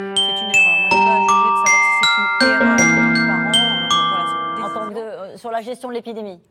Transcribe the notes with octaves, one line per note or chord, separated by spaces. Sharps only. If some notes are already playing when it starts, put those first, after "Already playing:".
Already playing: G3
G7
E7
G3 A#5
D6
C7
F6
C4 G6
A#3
E3 C7
A#3
G6
G7
D6